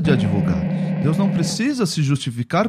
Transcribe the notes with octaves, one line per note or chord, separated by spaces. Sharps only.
D#3 F#3 G3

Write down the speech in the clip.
de advogados. Deus não precisa se justificar